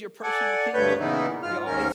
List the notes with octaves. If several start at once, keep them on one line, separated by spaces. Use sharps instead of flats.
A4 D5 F#5 G#5
D2 G2 B4 C#5 G6
A#2 C#3 E3 B3 D#4 E4
G#2 F4 F6
D#2 G#2 D#3 C#4 A#4 F6